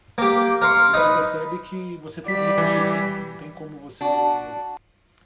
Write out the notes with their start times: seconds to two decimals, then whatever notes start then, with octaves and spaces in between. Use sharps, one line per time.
0.18 A#3 G4
0.62 A#4 F5 C6 C#6
0.94 D#4 B4
2.28 G3 D5 B6
2.58 E3
4.01 D4 F#4